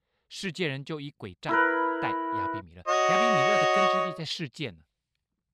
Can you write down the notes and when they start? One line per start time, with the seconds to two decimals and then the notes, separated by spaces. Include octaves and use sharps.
1.49 E4 A#4 B4
2.88 F#4 C#5 D#5